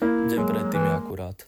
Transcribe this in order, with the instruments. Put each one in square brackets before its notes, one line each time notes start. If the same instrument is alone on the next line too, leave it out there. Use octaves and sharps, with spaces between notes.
[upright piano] A#3 [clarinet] E4
[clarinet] F#3 [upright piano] G#3
[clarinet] E3